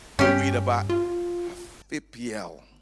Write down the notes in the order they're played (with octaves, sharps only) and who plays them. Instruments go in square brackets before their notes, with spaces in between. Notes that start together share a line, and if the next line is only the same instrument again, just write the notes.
[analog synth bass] G2 [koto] C#4 G4
[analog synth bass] F4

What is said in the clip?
can read about Ahithophel.